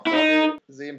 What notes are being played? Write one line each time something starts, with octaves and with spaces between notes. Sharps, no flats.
E4
D#4